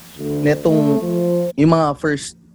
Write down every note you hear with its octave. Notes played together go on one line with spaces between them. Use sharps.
D2
A3
F3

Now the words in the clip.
netong yung mga first